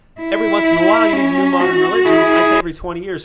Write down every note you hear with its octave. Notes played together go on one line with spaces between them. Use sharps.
E4
C#4
F#4
E4 G#4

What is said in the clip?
Every once in a while, you need a new modern religion. I say every 20 years.